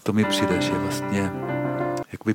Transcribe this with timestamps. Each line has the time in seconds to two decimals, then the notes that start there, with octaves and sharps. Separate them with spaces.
0.23 G3 D4
0.39 G3
0.50 D4
0.56 C3
0.71 G3
0.86 G3
1.02 G3
1.18 G3
1.34 C3
1.43 F4
1.48 C3 D4
1.64 C3 F4
1.74 D4
1.80 C3 F4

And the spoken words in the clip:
to mi přijde, že vlastně jakoby